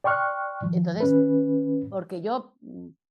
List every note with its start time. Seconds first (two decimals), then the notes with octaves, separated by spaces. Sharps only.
0.04 D5 G5 C6 C#6 F6 F#6
0.62 D#3 F3
1.00 D#3 C#4 B4